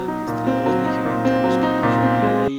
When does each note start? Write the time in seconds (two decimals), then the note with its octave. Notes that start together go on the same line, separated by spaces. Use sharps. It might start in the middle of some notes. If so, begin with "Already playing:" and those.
Already playing: F#3
0.08 D#4
0.27 A#2
0.47 C4
0.66 F#3
0.85 D#4
1.05 A#2
1.25 C4
1.44 F#3
1.63 D#4
1.83 A#2
2.03 C4
2.22 G#3